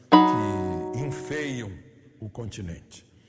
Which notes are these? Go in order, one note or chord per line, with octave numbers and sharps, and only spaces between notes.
F#3 D#4 B5